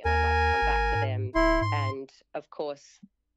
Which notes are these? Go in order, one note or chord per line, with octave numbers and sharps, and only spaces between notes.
D#2 A#4 G#5
G#1
G#2
D1 E4 C6
G#2 C6